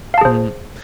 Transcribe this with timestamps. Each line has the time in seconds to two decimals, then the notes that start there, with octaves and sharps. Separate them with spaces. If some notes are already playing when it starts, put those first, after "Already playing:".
0.14 F5
0.18 A5
0.21 G#4
0.25 C5